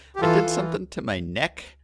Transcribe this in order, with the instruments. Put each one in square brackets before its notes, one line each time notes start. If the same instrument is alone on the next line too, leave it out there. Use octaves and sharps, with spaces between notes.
[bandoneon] G4
E3 F4 A4
E3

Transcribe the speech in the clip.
I did something to my neck.